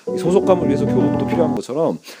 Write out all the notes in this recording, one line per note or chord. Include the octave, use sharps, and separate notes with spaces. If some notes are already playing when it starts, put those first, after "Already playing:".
F#3 B4
E2 F#4
B2 D4
E1 D4
E1
B3
E1 D4
E2
E2